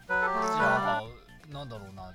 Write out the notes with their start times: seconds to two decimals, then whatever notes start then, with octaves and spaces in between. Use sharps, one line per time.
0.09 F#3 B4
0.21 A4
0.26 G4
0.34 A3
0.43 A4
0.59 G3 B4
0.76 D5
0.84 D4